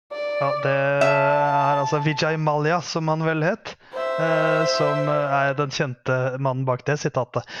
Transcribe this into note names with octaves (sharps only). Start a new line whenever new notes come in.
D5
E5 A5
C5 E5